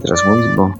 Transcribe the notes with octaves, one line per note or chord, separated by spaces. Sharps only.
D5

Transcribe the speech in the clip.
teraz mówić, bo